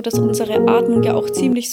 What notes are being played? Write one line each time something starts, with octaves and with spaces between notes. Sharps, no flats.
A#2 G#4
G#4
F#3 A#3 A#4
A#2 G#4
F#3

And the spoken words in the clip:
dass unsere Atmung ja auch ziemlich